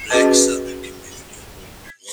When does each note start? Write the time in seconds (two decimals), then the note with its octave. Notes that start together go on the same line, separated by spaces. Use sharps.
0.10 C#4 F#4 G#4 B4 D#5 A5